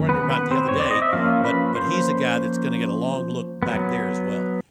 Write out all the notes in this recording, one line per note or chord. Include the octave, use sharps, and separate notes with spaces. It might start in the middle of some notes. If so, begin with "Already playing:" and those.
Already playing: D#3 F#3 A#3 C#4
B3 B4
B3 B4
C4 C5
C#5
D5
D#5
E5
F3 A#3 C#4 F4 F5
B4 B5
C5 C6
F#3 B3